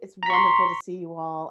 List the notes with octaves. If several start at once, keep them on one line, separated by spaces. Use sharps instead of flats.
A#5 C6 C#6 B6